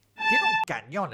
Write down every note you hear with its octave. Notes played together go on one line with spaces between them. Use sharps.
A5